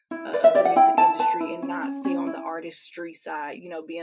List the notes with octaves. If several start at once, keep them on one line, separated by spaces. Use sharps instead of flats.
E4
B4 D5
E5
G4 D5
F#5
E4 G5
E4 A5
B4 A5
E4
C#4
C#4
C#4
E4